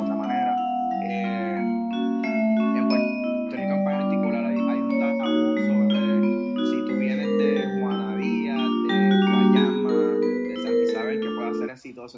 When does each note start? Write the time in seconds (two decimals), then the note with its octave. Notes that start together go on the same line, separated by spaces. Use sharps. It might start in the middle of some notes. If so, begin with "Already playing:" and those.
Already playing: G#3 C#4 E4 E5
0.24 B3 F#5
0.57 E4 F5
0.91 G3 F5
1.24 C4 F4
1.57 A#3
1.91 C#4 F#4
2.23 A3 E5
2.57 C#4 F#4
2.90 B3 D#5
3.24 E4
3.57 G3 D5
3.90 B3 D4 F4
4.23 A#3
4.57 C#4 E4
4.90 A#3 C#5
5.23 D#4 F#4
5.57 G#3
5.90 C4 F4
6.23 B3
6.56 D#4 F#4
6.89 G#3 C5
7.06 B4
7.23 B3 D4 A#4
7.39 A4
7.56 G3 G4
7.90 C4 E4
8.22 A#3
8.56 D4 F4
8.89 G3 G4
9.11 F#4
9.22 A#3 D4
9.33 F#4
9.56 B3 G#4
9.89 D#4 F#4 A#4
10.22 B3 B4
10.45 C5
10.56 E4
10.67 A#4
10.89 A3 A4
11.22 D4 F4